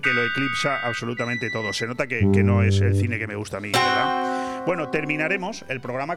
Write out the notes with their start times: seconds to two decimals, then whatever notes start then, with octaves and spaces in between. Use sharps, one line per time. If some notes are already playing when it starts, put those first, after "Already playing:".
0.03 D#6 F#6 G6 B6 C#7 F7
1.17 B6
2.20 G2
3.74 C4 F#4 G5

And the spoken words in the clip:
que lo eclipsa absolutamente todo. Se nota que no es el cine que me gusta a mí, ¿verdad? Bueno, terminaremos el programa